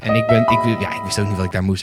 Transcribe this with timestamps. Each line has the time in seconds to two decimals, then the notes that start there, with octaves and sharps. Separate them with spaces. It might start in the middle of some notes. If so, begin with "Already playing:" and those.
0.09 D#5
0.29 E5
0.48 B5